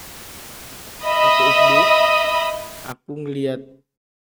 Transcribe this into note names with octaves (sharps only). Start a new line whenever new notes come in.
D#5 E5 B5 D#6